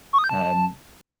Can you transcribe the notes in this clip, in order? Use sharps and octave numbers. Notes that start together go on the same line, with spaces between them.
C#6
D#6
G6
A5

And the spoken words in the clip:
Um,